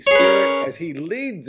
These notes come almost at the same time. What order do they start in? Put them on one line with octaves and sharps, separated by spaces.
C#5 G#4 B4 C#4 A#4